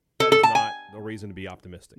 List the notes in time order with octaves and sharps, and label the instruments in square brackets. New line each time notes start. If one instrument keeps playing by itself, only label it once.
[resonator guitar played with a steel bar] A4
A4
A5
G#5